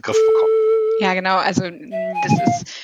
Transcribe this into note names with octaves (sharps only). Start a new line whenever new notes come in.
A4
E5
G#5
G#5
F5